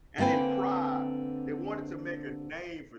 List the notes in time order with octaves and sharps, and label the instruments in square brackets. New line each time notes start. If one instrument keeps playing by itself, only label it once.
[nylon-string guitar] D3 A#3 C4 B4 G#5